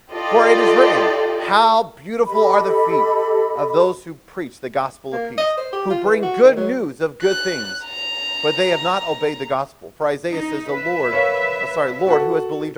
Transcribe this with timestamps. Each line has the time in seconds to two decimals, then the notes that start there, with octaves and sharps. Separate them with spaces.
0.10 E4 F4 G4 A4 D5 D#5
2.27 G4 A4 D#5 B5
5.13 A#3
5.38 D#5
5.58 C5
5.73 G4
5.91 F4
6.04 E3
6.23 F#4
6.43 D#3
6.57 F#3
7.23 F#6
7.84 A#5
10.31 D#4
10.73 B4 E5
11.11 A#4 C#5 F5
12.07 F#4 A4 F#5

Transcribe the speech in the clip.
For it is written, How beautiful are the feet of those who preach the gospel of peace, who bring good news of good things, but they have not obeyed the gospel. For Isaiah says, The Lord, uh, sorry, Lord, who has believed